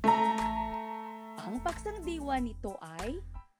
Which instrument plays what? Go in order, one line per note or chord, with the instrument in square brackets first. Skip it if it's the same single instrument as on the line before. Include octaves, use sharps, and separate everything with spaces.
[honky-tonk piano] A3 A#5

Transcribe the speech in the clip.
Ang paksang diwa nito ay